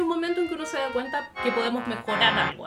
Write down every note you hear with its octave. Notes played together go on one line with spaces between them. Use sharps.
F5
A#4
A#5
G#3 C4 F#4 C#6
A#2
D#2 C#3 F3 F#3 C5 A6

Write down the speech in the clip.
un momento en que uno se da cuenta que podemos mejorar algo.